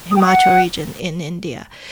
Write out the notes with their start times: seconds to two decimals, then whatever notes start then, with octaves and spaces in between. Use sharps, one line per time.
0.11 D#6
0.16 G5
0.21 D#6
0.26 F#5